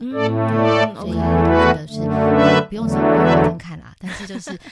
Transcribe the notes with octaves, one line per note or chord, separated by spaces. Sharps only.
A2 A3 A4 D5
A4 D5
E2 E3 A3
F#4 B4
F#2 D3 A3
B4 E5
E2 D3 F#3 A3
B4 E5